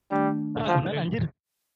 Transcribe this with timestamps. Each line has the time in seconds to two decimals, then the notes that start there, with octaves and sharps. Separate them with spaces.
0.11 D#3 G3 A3 D4
0.68 F3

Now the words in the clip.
Ragunan anjir.